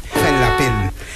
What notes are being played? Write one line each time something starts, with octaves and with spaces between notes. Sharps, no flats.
F#4 A4